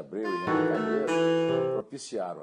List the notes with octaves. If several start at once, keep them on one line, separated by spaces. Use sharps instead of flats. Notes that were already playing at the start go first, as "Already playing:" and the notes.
F4
D#3 E3 F#4 A4
A3 E5
E3
C3